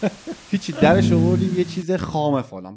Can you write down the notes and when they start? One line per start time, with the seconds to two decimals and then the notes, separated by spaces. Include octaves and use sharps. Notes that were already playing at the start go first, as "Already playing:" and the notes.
0.82 G3
0.87 A#3
0.92 G#2
0.97 E3